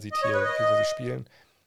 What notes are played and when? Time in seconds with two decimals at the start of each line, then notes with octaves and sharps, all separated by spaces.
0.12 D#5
0.23 C#5
0.33 B4
0.44 D#5